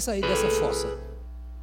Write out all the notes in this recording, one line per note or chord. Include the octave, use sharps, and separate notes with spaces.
C3 A3 G#4 A4 B4